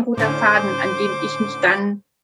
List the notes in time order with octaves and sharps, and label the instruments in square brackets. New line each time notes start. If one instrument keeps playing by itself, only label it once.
[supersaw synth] A2 D3 C#4 [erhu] C5 [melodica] D6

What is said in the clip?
roter Faden, an dem ich mich dann